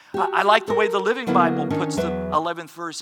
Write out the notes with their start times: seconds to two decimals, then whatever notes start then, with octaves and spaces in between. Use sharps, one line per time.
0.14 F#4 G4
0.68 A4 A#4
1.27 D3 F#3 A#3 B3 E4
1.70 D#3 C#4 D4
1.97 E2 F#3 B4 E5